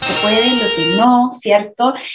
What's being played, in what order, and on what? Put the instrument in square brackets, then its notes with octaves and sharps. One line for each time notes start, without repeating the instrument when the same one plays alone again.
[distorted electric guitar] C4 D#4
A#4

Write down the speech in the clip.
se puede, lo que no, ¿cierto?